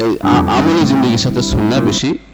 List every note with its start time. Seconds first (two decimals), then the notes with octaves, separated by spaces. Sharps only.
0.22 G2
0.32 F2 D3 G3 C4 E4
0.56 G2
0.80 A2 D3 G3 C4 E4
1.28 D3 G3 C4 E4
1.76 A#2 D3 G3 C4 E4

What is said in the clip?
আমলি জিন্দগির সাথে সুন্না বেশি